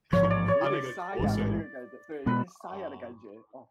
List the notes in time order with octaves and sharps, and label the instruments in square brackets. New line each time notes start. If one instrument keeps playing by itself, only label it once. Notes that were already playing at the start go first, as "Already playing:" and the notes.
[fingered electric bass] A1 G#2 F3 [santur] C#5
[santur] C#5
D5
C#5
D5
[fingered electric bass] A1 G#2 G#3
[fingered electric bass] B2 G#3 B3 [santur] B4